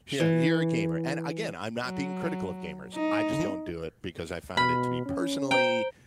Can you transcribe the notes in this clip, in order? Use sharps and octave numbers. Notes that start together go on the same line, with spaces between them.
E3
F#3
D#4
B2 B5 F6
C#4
C5 G5 A#5